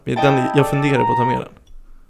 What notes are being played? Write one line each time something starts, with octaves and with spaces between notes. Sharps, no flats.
E4 D#5 G5 A5
A4 D5
A#5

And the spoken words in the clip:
Men Den, jag funderar på att ta med den.